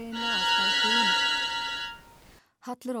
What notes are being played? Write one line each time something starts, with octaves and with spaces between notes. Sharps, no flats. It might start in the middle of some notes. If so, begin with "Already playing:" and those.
A#5 F6 F#6 G#6 B6